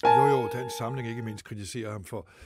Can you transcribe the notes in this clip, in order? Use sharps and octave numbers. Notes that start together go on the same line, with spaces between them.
A#4 G#5 A5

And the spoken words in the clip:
Jo, jo, den samling ikke mindst kritiserer ham for,